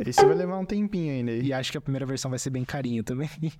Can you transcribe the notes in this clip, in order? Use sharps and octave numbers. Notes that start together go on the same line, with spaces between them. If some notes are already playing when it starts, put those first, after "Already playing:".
G4 G#4 G5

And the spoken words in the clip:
Esse vai levar um tempinho ainda aí. E acho que a primeira versão vai ser bem carinha também.